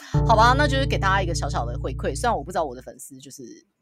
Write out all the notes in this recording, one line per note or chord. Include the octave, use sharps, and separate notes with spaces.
A#1 D3